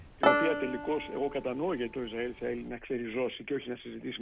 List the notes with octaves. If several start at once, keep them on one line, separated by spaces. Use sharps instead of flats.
D4 A4